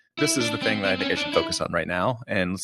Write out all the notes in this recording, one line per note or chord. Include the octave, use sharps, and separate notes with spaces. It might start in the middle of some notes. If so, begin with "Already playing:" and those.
E4
D4
C4
C4
C#4
D4
E4